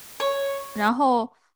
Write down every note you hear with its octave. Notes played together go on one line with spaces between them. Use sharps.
C#5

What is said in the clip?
然后